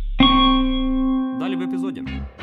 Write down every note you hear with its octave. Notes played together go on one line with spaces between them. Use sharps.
C4 C#6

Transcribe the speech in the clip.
Далі в епізоді.